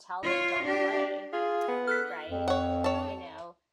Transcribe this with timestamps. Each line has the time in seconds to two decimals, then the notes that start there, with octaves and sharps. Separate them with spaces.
0.23 F4 C#5
0.63 D4 G4
1.33 F4 G#4
1.69 B3
1.87 A4 F6 F#6 B6
2.29 F2
2.48 C#5 F#5
2.84 C#5 A5